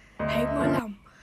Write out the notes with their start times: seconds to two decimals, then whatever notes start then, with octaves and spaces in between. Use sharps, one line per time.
0.19 D2 D#5
0.27 E5
0.35 D#5
0.45 E5
0.59 D3 F3 A#3 C#4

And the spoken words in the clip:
Hãy mở lòng